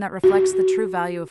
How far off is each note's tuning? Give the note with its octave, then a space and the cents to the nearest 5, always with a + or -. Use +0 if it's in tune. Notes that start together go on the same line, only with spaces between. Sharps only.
F#4 +30